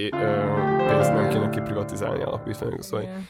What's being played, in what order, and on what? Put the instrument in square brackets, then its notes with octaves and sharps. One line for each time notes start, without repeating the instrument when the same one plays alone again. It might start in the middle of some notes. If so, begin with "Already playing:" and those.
[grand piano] D3 F4
A3
D3
A3 G4
F3 G4
C5
D3 D5
A2 F5
G3
A2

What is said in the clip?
ö, pénzt nem Igen. kéne kiprivatizálni alapítani, szóval